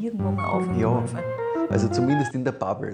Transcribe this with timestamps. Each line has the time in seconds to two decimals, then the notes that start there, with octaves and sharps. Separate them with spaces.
0.19 G2
0.38 C#6
0.53 F#3
0.70 F#2
0.87 A#2
1.18 C5
1.38 A#4
1.55 E4
1.70 G2
1.91 F4
2.10 G#5